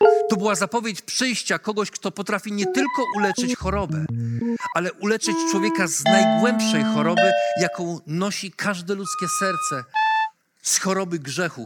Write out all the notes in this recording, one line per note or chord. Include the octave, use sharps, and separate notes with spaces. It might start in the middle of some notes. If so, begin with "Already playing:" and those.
G#4 A4 F5
F#4
B5
G#5
B3
D2
D#3
A#2
A#3
B5
E4
A3 E5 G5
G7
D5 F5
D#6
A5